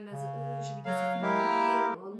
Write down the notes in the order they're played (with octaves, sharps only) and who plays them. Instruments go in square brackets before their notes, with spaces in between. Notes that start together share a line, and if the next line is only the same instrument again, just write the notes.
[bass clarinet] C#3
[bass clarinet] F#3 [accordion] F5
[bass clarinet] G#3 [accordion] E4 G4 A#4
[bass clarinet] A#3